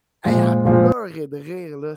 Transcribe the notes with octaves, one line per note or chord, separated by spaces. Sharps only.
A#2 F3 G#3
A#2 F3 G#3